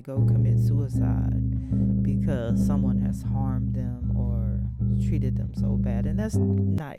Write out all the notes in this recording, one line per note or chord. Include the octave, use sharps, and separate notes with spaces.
C2 A#2 G3 C4
C2 A#2 G3 C4
C2 A#2 G3 C4
C2 A#2 G3 C4
C2 A#2 G3
C2 A#2 G3
C2 A#2 G3
C2 A#2 G3
G2 G3 C4 G4